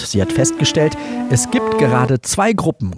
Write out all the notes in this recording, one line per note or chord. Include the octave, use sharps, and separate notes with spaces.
E4
D4
B3
A3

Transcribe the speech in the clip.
Sie hat festgestellt, es gibt gerade zwei Gruppen.